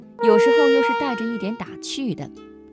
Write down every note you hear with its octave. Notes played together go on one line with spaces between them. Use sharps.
A#4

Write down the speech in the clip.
有时候又是带着一点打趣的。